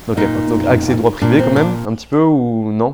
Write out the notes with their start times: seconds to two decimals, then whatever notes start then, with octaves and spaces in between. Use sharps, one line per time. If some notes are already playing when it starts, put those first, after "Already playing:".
0.17 A#2 D#4
1.21 A#2 D4
1.39 C4
1.56 D4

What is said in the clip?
Ok. Donc accès droit privé quand même, un petit peu ou non?